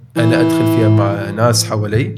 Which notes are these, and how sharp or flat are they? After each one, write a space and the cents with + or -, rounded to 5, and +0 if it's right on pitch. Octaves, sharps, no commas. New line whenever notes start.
E3 -10
F3 -45